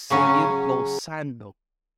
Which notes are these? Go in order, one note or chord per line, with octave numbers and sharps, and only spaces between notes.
C#3 F#3 C#4